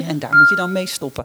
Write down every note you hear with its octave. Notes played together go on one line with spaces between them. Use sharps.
F6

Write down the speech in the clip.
En daar moet je dan mee stoppen.